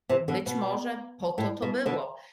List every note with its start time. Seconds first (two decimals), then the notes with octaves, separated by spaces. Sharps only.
0.09 C3 E3
0.28 B2 D3
0.46 B2
1.38 A2
1.62 B2
1.86 B2 D3